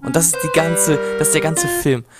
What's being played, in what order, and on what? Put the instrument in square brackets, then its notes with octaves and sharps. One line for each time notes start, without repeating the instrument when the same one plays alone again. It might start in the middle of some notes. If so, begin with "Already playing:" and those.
[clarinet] C#4
[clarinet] B4 [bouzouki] C5
[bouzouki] G3
[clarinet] A#4
[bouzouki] F4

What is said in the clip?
Und das ist die ganze, das ist der ganze Film.